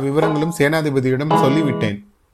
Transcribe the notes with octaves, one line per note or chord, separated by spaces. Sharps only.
G#3
D#3 E3 G#3 G#4 B5